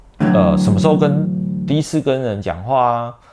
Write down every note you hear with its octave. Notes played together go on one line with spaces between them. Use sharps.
A2 D3 E3 F#3